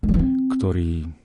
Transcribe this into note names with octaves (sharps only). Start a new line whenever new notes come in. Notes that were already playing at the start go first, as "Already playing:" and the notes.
G#3
F3
E3
C4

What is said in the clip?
ktorý